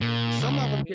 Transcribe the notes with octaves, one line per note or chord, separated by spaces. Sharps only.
A#2
C#2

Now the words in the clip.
Mm-hmm, some of them mm-hmm.